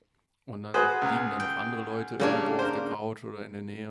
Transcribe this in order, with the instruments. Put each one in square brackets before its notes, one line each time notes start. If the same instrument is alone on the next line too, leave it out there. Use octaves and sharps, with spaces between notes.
[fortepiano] F#4 B4 C5 [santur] G#4 F#5
[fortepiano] C#2 A#5
[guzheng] G5
[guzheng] C#3 A#3 D4 [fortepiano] G3 C#5
[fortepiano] A#4 C5